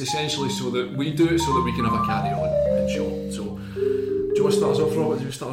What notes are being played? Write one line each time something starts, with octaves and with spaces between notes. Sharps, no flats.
F2 G#5
G3 A#5
D4
D3
D#2
A#5
F3 C6
G#3 D6
C6
D6
D3 G5
F5
D2 D#5
D5
G3 C5
D4 A#4
G3
G#2
G4
C4 G#4
D#4 G4
G#4
G3 G4
G#4
A#2 A#4
A#4
A#3